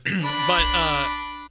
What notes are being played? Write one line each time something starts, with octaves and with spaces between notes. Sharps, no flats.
D4 B5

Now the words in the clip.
but uh,